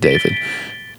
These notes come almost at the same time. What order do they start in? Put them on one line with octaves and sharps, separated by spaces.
B6 D7 G7 A6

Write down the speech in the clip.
David?